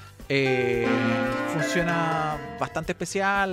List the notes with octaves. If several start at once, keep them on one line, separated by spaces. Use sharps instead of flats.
G4
A#2 C4 C5
D4
C5 E5 G#6 B6
E2 D3
A#3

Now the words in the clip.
Eh, funciona bastante especial.